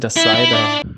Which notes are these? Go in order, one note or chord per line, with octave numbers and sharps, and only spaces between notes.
E4
E4
D4